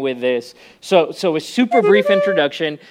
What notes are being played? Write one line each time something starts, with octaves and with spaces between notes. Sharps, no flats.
F5
G#4
C5
D5